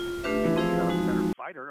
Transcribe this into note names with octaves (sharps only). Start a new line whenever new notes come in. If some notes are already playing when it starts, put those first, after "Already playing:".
Already playing: F4
A3 D4 G4 B4 E5
E3
F3 C4 E4 G#4 C5 F5
G#3 C4 D#4 F#4